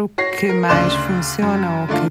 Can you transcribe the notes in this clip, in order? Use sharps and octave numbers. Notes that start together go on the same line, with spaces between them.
F#4 C#5 A#6 C7
A#4
D2 C#3 D5 C6 F#6 E7
F#2
D3 A3 D4 F4